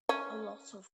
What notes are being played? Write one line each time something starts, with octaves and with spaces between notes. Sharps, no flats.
C#4